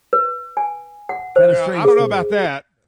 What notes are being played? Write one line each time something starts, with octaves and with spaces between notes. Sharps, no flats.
B4
G#5
F#5
C5
G#4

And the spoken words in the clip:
Kind of strange. I don't know about that.